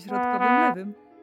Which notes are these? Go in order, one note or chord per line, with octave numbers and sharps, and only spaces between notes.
B3
B3